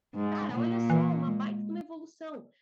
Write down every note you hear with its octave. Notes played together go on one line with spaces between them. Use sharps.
G#2
A#2
E3
G#3